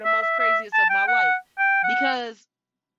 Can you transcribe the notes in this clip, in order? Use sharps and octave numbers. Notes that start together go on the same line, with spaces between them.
E5
E5
E5
A5
G5
F#5
G5
F#5